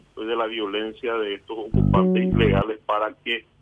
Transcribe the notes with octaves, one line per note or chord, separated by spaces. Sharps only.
G1
F#3
G1